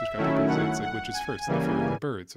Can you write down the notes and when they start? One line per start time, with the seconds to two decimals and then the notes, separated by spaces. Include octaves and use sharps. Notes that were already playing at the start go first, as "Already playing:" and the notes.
Already playing: E5
0.17 D#3 F#3 A3 C#4 E4
0.49 F#5
0.82 F#5
1.14 G#5
1.47 C#3 E3 G3 A#3